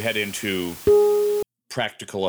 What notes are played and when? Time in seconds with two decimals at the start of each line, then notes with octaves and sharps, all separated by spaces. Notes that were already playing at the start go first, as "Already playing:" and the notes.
0.87 G#4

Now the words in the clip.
head into practical